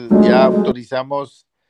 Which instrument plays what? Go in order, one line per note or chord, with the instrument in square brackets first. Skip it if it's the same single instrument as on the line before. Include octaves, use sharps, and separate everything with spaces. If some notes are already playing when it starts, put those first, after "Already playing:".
[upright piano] F#3 A3 D4 F4 [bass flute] G#3
[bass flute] G#3